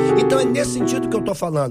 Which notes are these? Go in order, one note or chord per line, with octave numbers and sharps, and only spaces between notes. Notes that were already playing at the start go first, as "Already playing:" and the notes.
Already playing: C3 D#3 G4 A4
F#4 G#4
B2
E4 F#4